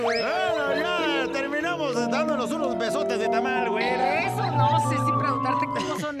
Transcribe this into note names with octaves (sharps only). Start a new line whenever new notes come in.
A3 E5
D#5
E5
A3 D#5
E5
F#3 D#5
D#5
E4 A#4
B4
D4
D3 B4
A#3 D#5
D4
F4 E5
G3
A#3 F5
F#5
F#3 A#5
E5
G5
F#3 F#5
G5
F#5
B2 G5
G#5
A#2 A5
C4 D6
D6
C#3 C#6
C6
D4 B5
C6
F#4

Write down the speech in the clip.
güey. Bueno, ya terminamos dándonos unos besotes de tamal, güera. Eso no sé si preguntarte cómo son